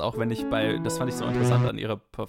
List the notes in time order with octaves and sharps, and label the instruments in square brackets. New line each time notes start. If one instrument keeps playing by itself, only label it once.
[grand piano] A3
C#4
E3
B4
[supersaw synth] B2 [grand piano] B3
[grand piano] F#4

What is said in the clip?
Auch wenn ich bei, das fand ich so interessant an ihrer,